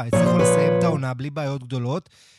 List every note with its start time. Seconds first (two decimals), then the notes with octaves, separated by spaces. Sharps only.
0.13 A#2 F3 C#5
0.26 C5
0.39 B4 C#5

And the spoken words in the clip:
הצליחו לסיים את העונה בלי בעיות גדולות.